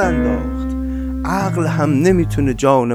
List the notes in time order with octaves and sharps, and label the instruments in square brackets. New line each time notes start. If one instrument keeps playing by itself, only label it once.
[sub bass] C2 [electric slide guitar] D3 B3 D#4
[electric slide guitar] C4
[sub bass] A#2 [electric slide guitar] E3 D#4
[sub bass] F#1 [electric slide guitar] G#2